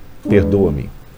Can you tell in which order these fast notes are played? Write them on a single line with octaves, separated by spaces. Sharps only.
D4 G#3 B4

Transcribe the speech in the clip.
perdoa-me.